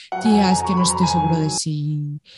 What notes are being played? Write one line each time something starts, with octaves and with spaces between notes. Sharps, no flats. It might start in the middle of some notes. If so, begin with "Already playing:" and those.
F#3 F#5
G#5
F2
G#5
F2 A#5
F#3 C#6
F2 B5
A#5
F2 G#5
D#3
F#3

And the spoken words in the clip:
tía, es que no estoy seguro de si